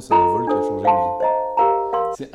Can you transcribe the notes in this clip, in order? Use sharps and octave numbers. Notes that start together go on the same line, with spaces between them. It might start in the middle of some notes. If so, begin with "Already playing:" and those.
F4 A4 D#5 A#5
D4 A4 C5
C5 F5 A5 C6
C5 D#5 A#5
G4 A#4 F5 A#5
A#4 F5 C6